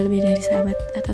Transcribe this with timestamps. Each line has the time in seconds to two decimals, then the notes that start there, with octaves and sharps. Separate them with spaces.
0.17 D5
0.44 D5
0.70 C5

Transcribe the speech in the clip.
lebih dari sahabat atau